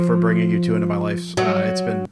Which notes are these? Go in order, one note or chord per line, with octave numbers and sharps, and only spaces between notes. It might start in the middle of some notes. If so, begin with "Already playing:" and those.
Already playing: F3
F#3